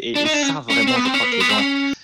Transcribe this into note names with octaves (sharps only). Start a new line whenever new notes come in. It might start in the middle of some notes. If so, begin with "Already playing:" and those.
D4
D#4
D4
C#4
C#4
C4
B3
C4
C#4
B3
A#3
B3
C4
C#4